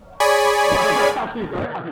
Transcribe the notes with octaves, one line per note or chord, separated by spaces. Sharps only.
G#4 C#5 D5 G#5 B5